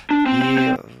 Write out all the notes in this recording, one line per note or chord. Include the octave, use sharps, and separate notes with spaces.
D4
C4
C4
C4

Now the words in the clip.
И